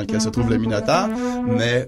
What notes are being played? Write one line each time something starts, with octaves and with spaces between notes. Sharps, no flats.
A3
B3
A3
B3
A3
B3